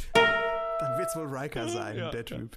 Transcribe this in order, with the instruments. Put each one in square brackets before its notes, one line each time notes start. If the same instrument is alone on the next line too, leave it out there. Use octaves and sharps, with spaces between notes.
[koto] A#4 [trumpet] E5